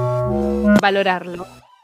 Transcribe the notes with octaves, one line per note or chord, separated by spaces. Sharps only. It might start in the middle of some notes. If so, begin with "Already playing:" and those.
Already playing: B2
C#2
G#3